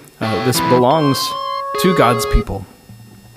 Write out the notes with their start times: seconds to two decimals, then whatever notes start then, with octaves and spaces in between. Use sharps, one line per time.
0.23 A4 C#5 E5 G5
0.55 F2 E3 C4 B5
0.91 C5 C#5 C6
1.28 C#5
1.75 G#4